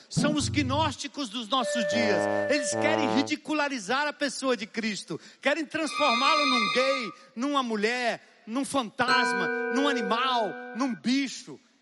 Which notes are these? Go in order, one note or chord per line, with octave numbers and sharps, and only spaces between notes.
D#3 F3 A3 B3
F#2 A#2
D5
G#2
A2
D6 D#6 C7
B3 A#4 B4 F#6 G6 D7